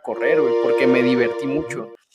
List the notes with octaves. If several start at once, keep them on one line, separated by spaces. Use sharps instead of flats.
F4 A#4 D5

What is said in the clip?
correr, güey, porque me divertí mucho.